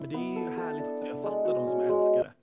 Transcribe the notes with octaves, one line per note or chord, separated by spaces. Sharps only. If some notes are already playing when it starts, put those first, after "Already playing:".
Already playing: E4
B3
A4
A4
D4
D4
G#3
F#4
C#4
G#3